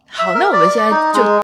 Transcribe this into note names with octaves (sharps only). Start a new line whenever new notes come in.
E5
A#4
D5
D#4
G#3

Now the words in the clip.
好，那我们现在就。